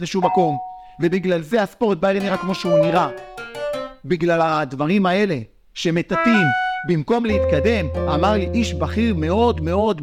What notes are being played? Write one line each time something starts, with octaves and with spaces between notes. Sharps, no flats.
F#5 G#5 A#5
B3
F4
F4
D5
E3
F#3
F#4
A#3
D4
C4
E4
F#5
E2 C4 C5
F3 D5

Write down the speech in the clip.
לשום מקום. ובגלל זה הספורט בעיר נראה כמו שהוא נראה. בגלל הדברים האלה שמטאטאים, במקום להתקדם, אמר לי איש בכיר מאוד מאוד